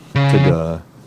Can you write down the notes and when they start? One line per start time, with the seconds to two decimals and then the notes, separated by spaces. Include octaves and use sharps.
0.15 C#3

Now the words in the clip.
这个